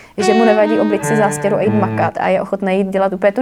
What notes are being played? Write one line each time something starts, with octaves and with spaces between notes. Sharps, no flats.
F#4
D#4
D3
A2